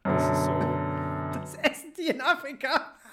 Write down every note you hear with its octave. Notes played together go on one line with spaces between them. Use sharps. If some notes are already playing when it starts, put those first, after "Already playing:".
F#2 B2 D3